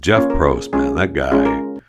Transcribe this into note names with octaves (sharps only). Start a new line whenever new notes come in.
A#3 C#4 F4 C#5
A#4
G#4
G#3 C#4 F4 G#4
G#3 C#4 F4 G#4
A#4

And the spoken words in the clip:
Jeff Probst, man, that guy